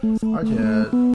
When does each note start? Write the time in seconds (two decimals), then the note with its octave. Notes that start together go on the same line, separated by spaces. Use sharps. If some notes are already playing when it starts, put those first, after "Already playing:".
0.03 A3
0.22 A3
0.42 A3
0.58 A#3
0.63 A3
0.93 B3